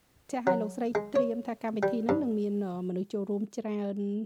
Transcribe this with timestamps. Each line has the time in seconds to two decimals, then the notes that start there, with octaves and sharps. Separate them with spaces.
0.47 F#3
0.95 G#3
1.16 C#5
1.83 G3
2.09 G2